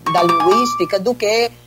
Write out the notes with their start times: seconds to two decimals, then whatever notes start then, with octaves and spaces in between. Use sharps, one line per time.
0.06 C#6
0.18 D6
0.29 D6
0.40 G#5
0.51 D6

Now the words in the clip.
da linguística, do que